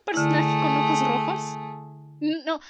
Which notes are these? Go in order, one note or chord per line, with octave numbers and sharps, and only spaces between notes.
D3 A3 E4 G#4